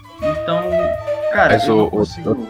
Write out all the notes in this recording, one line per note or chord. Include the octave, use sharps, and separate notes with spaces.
D#5
D#5
E5
D#5
D5
D#5
E5
F5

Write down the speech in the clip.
Então, cara, Mas o, consigo...